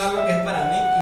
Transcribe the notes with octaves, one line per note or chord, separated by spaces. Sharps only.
E5
F#5